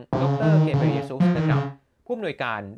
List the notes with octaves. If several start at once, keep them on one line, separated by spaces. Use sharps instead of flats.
C3
C#3
D#3
C#3
D#3
C#3
F3
D#3
C#3